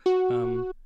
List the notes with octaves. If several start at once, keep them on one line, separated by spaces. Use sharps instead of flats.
F#4